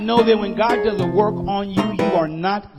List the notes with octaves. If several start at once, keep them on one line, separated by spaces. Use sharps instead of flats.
A3 A#3 D#5
D#4 G#4 C#5
C3 F3
B1 A3 D#4 A#5 C6
F3 G3 E4 A#4 B4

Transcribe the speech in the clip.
know that when God does a work on you, you are not